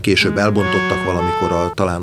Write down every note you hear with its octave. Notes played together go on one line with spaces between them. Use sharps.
G#3
F#3 C#5
A4